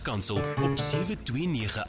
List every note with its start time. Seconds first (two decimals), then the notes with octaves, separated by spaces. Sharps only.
0.36 D3
0.57 C#3
0.79 D3
0.93 D3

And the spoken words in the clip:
Kansel op 729